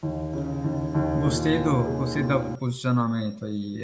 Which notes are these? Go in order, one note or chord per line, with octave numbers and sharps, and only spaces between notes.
D#2
C#3
D#2
D#2
A#2
A#2
G#4
A#2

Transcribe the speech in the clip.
Gostei do, gostei do posicionamento aí.